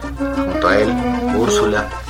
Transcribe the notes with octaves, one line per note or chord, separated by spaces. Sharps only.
C#4
C#4
D#4
C#4
B3
B3
B3
G#3